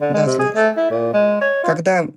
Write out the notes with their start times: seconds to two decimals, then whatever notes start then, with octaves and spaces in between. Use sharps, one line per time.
0.01 D3
0.13 G#3
0.26 C3
0.39 G#4
0.55 A3
0.77 E4
0.91 A#2
1.13 G#3
1.41 C#5
1.63 F4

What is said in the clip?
Да, злюсь. Когда